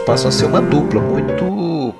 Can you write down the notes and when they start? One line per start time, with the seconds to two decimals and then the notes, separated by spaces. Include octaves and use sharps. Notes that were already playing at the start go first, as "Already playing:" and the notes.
Already playing: A#4 C5
0.09 C3
0.24 C#2
0.39 C3
0.53 F3
0.69 D2
0.84 G3
0.98 C3
1.13 D2
1.28 B4 C#5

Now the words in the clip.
passam a ser uma dupla muito